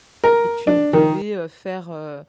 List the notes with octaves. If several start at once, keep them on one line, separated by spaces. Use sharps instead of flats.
A#4
D4
D#3